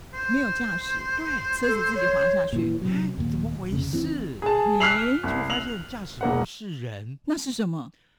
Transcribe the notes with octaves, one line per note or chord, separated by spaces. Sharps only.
C5
A4
C#5
A#2 E3
C3 F#3
D#2 A#2
C2 F2 C#3
E3 C4
G#4 A5
F6 F#6 B6 C7 F7 F#7
C2
F7 F#7
E1 A#3 F#5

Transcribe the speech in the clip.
没有驾驶，对，车子自己滑下去。哎，怎么回事？哎，结果发现驾驶不是人，那是什么？